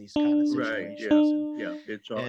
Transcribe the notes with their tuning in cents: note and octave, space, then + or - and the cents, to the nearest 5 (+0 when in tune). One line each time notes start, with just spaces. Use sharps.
D4 +15
D4 +40